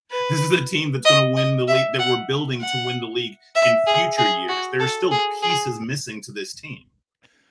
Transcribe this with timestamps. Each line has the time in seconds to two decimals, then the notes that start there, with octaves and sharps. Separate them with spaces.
0.12 B4
1.05 D#5
1.37 D#5
1.68 E5
1.99 F#5
2.61 F#5
3.55 E5
3.87 G#4
4.18 G#4
4.49 F#4
4.80 A4
5.11 G#4
5.43 G#4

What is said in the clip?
This is a team that's going to win the league that we're building to win the league in future years. There are still pieces missing to this team.